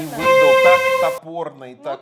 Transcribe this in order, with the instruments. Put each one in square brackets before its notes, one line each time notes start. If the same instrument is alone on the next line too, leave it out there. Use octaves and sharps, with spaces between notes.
[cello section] C5